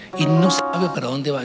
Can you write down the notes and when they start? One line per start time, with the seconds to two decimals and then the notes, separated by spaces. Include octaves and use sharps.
0.13 F#3
0.21 D#4
0.29 F#3
0.37 F4
0.45 C#4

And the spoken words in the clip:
y no sabe para dónde va.